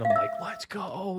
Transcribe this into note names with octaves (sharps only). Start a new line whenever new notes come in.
F5
E5
E6